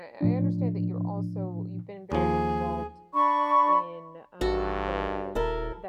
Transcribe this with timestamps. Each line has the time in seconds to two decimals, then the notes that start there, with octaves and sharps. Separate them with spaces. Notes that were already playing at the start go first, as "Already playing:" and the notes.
0.21 A2 F3 D4
2.12 D#2 F3 G#4
3.14 D4 D5 B5 C#6
4.41 A1 G2 F#4 A4
5.35 D#1 E4 A4 A#4